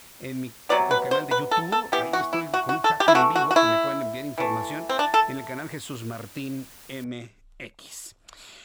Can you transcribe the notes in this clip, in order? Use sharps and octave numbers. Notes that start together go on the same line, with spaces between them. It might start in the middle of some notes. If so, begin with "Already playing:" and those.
C3 F#3 B3 D5
B4
C5
B4
A4
A4
E3 B3 G4
F#4
E4
F#4
F#4
A4
G4
E4
E3 A3 F#4
F#4
F#4
E4
E3 A3
C4
D4
A4